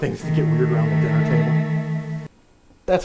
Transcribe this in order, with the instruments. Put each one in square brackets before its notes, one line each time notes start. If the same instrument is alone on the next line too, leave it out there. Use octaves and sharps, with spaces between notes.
[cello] D#3 A3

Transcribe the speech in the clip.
things to get weird around the dinner table. That's